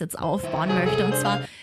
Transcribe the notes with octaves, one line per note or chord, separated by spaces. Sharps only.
C5
D#3 E4
C2 F#3 G#4
G#4 A4
D4 C5
F5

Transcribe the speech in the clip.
jetzt aufbauen möchte. Und zwar